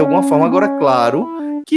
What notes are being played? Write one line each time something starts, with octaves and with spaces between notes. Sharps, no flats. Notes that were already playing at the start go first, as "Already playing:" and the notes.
Already playing: C#4
A#3
C#4
E4
D4